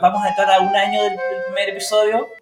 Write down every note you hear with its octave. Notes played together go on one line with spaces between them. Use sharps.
G#5
G5
F#5
C5
C#5
D5
E5
F5
E5